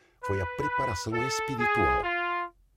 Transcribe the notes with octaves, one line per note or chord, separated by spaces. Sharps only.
B4
A4
G#4
F4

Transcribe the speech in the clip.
foi a preparação espiritual.